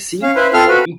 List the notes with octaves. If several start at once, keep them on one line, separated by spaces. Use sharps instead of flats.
C#4 F5
E4 B4 C5
C4 F4 A4 F5 F6
F#4 B4